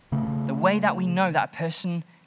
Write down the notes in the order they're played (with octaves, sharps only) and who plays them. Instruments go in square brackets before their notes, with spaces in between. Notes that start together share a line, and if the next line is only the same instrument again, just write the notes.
[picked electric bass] C#3 A3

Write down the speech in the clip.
the way that we know that a person